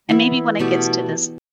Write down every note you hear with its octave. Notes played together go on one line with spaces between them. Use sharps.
E3 B3 E4
B2 A3 G4 D5